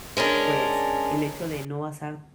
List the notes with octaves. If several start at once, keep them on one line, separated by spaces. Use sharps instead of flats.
G#3 C#4 D4 A#4